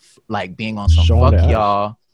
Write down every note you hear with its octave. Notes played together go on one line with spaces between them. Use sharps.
E2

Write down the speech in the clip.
like being on some Showing fuck y'all.